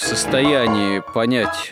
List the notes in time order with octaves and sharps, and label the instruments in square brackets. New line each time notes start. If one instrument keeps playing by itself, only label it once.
[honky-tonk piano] C#2 E3 A3 G#6 D#7
B1 D3 G3 G#5
C#5 E5 C6 C#6
A#4 C#5 D5 F5 C6
C#6
E5 G#5 B5 D#6 E6 G#6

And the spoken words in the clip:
состоянии понять,